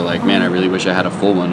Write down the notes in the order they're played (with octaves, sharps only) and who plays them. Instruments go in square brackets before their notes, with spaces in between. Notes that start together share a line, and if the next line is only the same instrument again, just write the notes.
[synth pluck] A#3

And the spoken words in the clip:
Like, man, I really wish I had a full one.